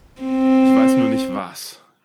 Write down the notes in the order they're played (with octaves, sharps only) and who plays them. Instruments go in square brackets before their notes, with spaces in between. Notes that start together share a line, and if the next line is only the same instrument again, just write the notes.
[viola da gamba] C4